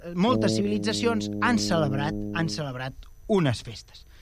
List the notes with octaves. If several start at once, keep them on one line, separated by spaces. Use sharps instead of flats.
A2
G#2